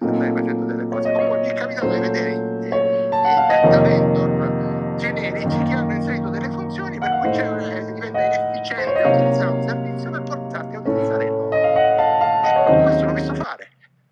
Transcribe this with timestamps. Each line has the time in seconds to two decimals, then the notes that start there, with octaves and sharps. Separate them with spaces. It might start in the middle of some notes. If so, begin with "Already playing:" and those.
0.01 A#2 F#3 A3 C4 D#4
0.92 C#5
1.05 D#5
1.19 C#5
1.82 A#2 F#3 A3 C#4 C5
2.72 C#5
3.12 A5
3.25 F#5
3.37 F5
3.50 D#5
3.62 F2 C3 D#3 A#3 D#4 C#5
5.43 F#2 D#3 A#3
7.02 F#5
7.13 F5
7.24 A2 A3 D#4 C5 D#5
8.14 D#5 F#5
8.78 C5
8.87 C#5
8.96 D#5
9.04 C3 F#3 A#3 D#4 C#5 F5
10.86 A2 A3 C#4
11.52 D#5
11.64 F5
11.76 D#5 F#5
11.98 F5 A5
12.21 F5 A5
12.43 D#5 F#5
12.56 C#5
12.66 D#2 C#3 F#3 C4 D#4 C5 D#5